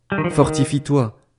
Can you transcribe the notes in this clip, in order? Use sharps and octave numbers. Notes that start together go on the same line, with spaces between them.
G3
D#3
F3
D#3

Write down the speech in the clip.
fortifie-toi,